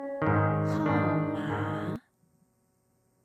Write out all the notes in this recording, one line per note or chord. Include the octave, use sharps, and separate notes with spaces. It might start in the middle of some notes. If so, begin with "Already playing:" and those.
Already playing: C#4
G#2 D#3
G#2 D#3 D4
G#2 D#3